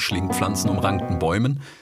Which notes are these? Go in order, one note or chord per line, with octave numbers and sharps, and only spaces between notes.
F#2
B3
F#2
B2
C4
B2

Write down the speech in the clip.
Schlingpflanzen umrankten Bäumen,